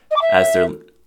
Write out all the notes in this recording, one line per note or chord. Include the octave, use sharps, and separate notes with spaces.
D#5
D6
E5